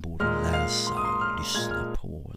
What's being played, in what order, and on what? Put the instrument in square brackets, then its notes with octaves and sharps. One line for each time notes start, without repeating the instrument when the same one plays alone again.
[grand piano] A#2 G#3 F6
F5
C6
D#6
C6
F6
A#2 G#3 G#6
F6